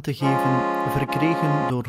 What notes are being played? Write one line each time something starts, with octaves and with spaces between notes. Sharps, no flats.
F3 G#3 C#4 F4
F3 G#3 C#4 F4